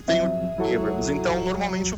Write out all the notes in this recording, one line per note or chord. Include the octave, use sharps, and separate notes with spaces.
F3 F#3 C4 E5
F#3 E4 A4